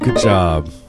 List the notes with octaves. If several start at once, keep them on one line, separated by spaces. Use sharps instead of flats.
D#4
F4
D#5
C5
F4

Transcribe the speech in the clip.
good job.